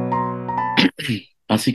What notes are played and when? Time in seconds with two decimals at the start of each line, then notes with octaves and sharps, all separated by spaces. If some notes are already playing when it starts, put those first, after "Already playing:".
Already playing: B2 F#3 B3
0.12 A#5 C6
0.49 A#5
0.57 A5 B5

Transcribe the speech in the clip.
Así